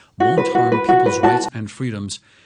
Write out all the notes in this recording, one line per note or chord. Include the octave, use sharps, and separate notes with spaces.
F#4
B4
F#4
B4
F#4
B4
F#4 A5